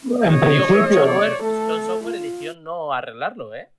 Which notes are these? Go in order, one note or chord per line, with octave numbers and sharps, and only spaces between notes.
C#5 D#5
C#5 D5
A3 A4
F4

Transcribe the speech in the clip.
En Te digo, principio, Software, From Software eligió no arreglarlo, ¿eh?